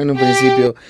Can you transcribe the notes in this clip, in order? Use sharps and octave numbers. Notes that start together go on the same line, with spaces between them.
G4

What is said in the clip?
En un principio